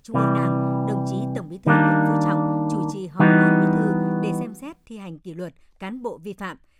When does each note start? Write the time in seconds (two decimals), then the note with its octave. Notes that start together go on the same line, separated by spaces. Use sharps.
0.14 C3 E3 G3
1.66 D#3 G3 A#3 D4
3.19 E3 G3 B3 D#4 F#4